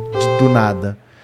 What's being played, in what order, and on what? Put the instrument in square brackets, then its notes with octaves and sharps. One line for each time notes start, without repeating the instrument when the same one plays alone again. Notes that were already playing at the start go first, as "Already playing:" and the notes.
Already playing: [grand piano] A4
[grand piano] G4 [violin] C5